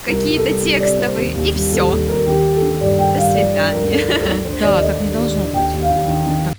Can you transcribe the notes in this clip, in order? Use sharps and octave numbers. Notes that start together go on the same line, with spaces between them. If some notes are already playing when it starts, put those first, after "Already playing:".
C2 A#4
C2
A4
G3
G3
C3 D5
C3 C5
D#2
D#2
G3
D#2 A4
D#2 A4
D#2 A#4
D#3 G4
A3
A4
D#3
G2 D5
A3 G5
G2 F5
F3 D5
D3 D5
D2 A#4
A3 A4
D2
A4
A3
D3 C5
D#2 D5
A3 D#5
D3
D#2
D3
D#2 G5
D#2
F5
D#2
D#3
D#3